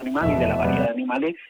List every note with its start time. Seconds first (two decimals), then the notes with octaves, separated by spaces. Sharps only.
0.22 F1 E2 B2 E5
0.64 C3 G3 B3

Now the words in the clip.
animales y de la variedad de animales,